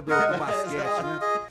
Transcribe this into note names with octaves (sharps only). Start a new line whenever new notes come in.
A#4 D#5 F#5
F4
G#4 D#5
F4
G#4 D#5
F4
G#4 D#5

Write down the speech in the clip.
Do, do basquete, né?